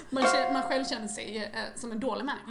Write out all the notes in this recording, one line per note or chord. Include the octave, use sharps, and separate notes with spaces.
F#4 C5 F5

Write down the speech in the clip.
man, man själv känner sig eh, som en dålig människa.